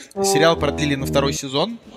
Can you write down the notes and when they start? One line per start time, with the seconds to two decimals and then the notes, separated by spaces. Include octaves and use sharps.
0.16 G3
0.55 E2
0.99 D#2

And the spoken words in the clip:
сериал продлили на второй сезон,